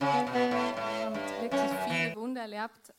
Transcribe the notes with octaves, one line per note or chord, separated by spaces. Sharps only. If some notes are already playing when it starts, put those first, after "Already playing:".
C#3 C#4
B3
B2
B3
A2
A2
G2
F#2 C#4
F#2
E3